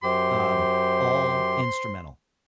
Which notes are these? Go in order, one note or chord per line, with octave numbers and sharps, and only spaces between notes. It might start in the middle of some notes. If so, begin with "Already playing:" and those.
F#2 G4 C5 C6